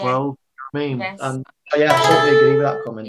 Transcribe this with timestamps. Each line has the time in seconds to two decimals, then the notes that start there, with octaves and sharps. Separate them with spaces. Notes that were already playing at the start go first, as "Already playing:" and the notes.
1.90 E4
1.97 A4
2.04 G#4
2.11 A4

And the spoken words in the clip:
12. I mean, yes. and yeah, I totally agree with that comment.